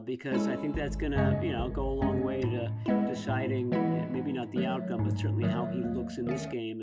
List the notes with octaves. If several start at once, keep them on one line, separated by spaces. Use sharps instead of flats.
G#3 C#4 E4 A4
G#1
F#2 C#3 G#3 C#4
G#1
F#2 C#3 G#3 C#4
A2
E3 G#3 B3 E4
A2
E3 G#3 B3 E4
G#2
D#3 F#3 A3
G#2
D#3 F#3 A3
D#2
D#3 A3 C#4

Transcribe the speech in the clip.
because I think that's going to, you know, go a long way to deciding maybe not the outcome, but certainly how he looks in this game